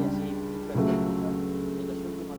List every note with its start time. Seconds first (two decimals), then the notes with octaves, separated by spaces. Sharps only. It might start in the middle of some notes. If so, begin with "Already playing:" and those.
Already playing: C#2 C#3 G3 D4 G4
0.75 C#2 C#3 F#3 A3